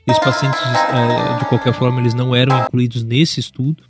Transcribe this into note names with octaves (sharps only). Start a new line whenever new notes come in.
D#4
F4
E4
F4
E4
F3 G#3 C4 D#4
E4
D#4
D#4
D4
C#4
D4
D#3 G#3 C4 E4